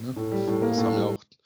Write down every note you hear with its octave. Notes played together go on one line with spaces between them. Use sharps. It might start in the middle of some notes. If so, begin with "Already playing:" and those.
A2
G3
A2
A#3
A2
G3